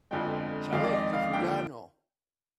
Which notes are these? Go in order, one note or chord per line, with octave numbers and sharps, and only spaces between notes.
G1 F2 D3 F3 G#3 G5
F2 D#3 G#3 F5
D5
D#5
F5
D#2 D3 F3 G5